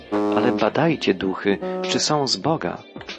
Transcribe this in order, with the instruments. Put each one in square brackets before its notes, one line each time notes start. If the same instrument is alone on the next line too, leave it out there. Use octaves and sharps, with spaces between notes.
[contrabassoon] G#2
F#3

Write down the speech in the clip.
ale badajcie duchy, czy są z Boga,